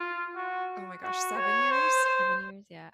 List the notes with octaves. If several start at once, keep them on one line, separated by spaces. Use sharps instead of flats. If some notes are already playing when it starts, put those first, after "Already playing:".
Already playing: F4
F#4
F#4
C#5
C5
C5